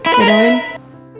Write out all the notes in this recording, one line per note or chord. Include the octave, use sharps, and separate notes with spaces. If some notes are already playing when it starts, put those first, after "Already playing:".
E4
B4
A#4
E5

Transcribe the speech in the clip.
pero él,